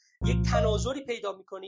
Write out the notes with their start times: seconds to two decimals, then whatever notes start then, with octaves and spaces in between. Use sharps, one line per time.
0.21 C2 A#2 F3
0.55 D#5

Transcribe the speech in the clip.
یک تناظری پیدا می‌کنه.